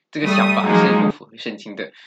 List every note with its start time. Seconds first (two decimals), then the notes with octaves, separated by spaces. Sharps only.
0.24 G3 A3 D#6
0.66 F3 F#3 G#3 A#3 D#4